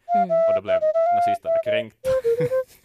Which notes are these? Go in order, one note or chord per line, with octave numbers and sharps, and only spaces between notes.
F5
E5
E5
D#5
E5
F5
E5
D#5
C5
A#4
B4
C5